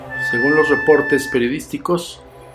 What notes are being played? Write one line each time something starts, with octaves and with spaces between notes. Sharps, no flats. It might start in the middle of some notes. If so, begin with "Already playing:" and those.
A5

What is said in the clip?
Según los reportes periodísticos,